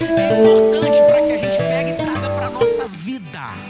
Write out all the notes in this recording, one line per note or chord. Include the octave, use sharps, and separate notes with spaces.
E4
G3
A3
G4
D4
D#4
G3
E3
D#4
G2
A#4